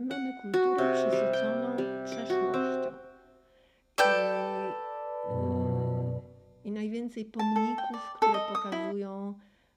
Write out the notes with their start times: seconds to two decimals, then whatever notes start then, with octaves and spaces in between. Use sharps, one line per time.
0.11 F#5
0.54 F#4
0.78 C3
1.13 G3
1.33 G5
1.78 G3
2.12 D6
2.30 F#4
2.54 C4
3.98 A4 B4 D5 G5 G6
5.26 F#2 B2
7.39 A5
7.56 A4
7.78 G5
7.94 D5
8.22 A4
8.34 D#5
8.55 D#6
8.72 E4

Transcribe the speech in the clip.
mamy kulturę przesyconą przeszłością. I, yy, I najwięcej pomników, które pokazują